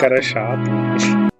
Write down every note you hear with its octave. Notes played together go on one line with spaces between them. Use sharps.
B2 G#3 C#4 E4